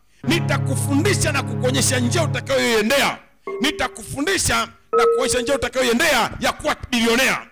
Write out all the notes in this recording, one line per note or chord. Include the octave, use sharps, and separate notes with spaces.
G#2 C#3
G4
A#4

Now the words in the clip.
Nitakufundisha na kukuonyesha njia utakayoiendea. Nitakufundisha na kuonyesha njia utakayoiendea ya kuwa bilionea.